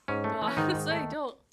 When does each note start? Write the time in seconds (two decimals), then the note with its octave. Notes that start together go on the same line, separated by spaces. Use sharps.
0.08 G#2 C#4
0.24 A3
0.42 E3
0.48 C#4
0.57 G#2 D#3 D#4
0.74 G#2
0.91 A3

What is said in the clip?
对啊，所以就